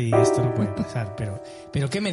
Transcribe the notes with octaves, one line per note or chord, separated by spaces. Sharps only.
D#4 E4 F#4 G4 D5 D#5